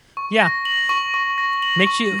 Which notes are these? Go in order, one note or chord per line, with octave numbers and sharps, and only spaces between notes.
C#6
A#6
F#7
C#6
C#6
A#6
F#7
C#6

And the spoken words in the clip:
Yeah, makes you.